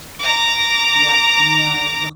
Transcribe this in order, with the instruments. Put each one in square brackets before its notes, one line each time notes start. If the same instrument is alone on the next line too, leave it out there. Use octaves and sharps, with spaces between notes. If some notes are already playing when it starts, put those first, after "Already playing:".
[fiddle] A#5 D6